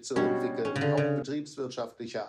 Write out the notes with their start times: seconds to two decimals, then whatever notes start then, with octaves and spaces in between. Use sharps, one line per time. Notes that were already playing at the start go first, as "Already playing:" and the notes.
0.16 B2 G3 C#4 D4 F#4
0.65 C#4
0.76 C#3
0.81 D3
0.97 C#3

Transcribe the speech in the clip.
zu entwickeln, auch betriebswirtschaftlicher